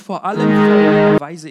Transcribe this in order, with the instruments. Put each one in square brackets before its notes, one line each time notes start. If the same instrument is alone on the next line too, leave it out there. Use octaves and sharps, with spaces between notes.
[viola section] D#3 G#3 D#4